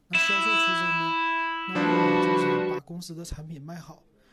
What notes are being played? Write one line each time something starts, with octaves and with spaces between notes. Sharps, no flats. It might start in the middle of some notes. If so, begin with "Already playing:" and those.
E4 E7
F3 G3 D4 F#4 B4